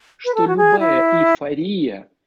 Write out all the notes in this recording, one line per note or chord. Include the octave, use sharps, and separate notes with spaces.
B4
A4
F#4
G#4
E4